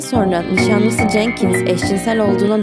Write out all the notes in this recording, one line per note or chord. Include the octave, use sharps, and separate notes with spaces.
A#1
A#2 F#3 A#3 C#7
A#1 C#7
C#7
C7
A#2 F#3 A#3
B6
A#1 B6
A#6
A#2 F#3 A#3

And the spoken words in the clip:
sonra nişanlısı Jenkins eşcinsel olduğuna